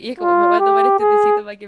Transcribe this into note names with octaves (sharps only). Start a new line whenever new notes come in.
F4
G4
G#4